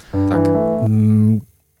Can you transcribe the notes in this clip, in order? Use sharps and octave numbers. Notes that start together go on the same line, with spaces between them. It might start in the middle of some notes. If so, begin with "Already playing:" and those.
G2
E3
A3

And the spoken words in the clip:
Tak. Mm,